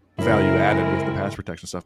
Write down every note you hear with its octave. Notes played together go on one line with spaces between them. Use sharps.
F#2 C#3 G#3 A3 C4 E4 A#4